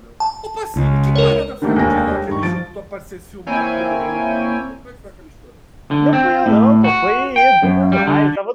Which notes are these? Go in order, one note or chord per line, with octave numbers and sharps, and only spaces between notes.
A5
C#2
A#4 C#5
D3 D#3 G3 A3 A#3
F1 D#2 G#3 A#3 D4 A#6
G3
G2 D#3 C#6
F3 A6 D7
A#3 C4 E4 C#5 G5 G#5
D3
C4
A2
F#4
G5
F#2
G3
D3